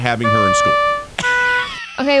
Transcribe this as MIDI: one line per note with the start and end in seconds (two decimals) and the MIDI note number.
0.24 1.01 74
1.23 1.61 71